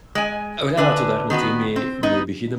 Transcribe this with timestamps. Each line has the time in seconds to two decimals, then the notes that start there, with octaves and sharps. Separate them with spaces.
0.15 G#3 G#5
0.77 D3 D4 B4 G#5
1.30 D#3 B3 F#4 B4
1.76 C4
2.03 B3 D#4